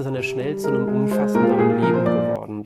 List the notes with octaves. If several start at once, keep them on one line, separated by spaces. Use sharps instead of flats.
C3
G3
G#3 A#4
G#3
G#3 C5
A#2 A#4
F4
G4
A#2 G#4
F4
F3 A#4
C5
A#2 D5